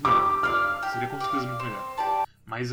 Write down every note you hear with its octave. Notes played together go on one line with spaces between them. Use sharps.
G4 D6
D5 F5 F6
G4
D5 F5
C4
G4 D5 A5